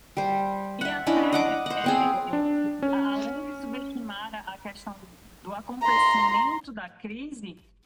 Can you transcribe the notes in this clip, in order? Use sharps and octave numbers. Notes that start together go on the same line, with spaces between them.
G3 C5
E5 F#5
C#4 D4 E4 D#5
D#5 F#5 D6
C5 F#5
B3 C4 G#4
D4
C#4
A#5 C6